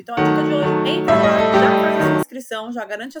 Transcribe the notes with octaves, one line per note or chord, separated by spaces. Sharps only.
D#3 F#3 A3 F#5
D#3 F#3 A3
A2 G3 E5
D#5
A4
A2 G3 G4
D#3 F#3 A3